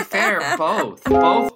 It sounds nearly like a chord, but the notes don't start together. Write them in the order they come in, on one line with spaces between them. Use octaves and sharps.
C4 G#4 F5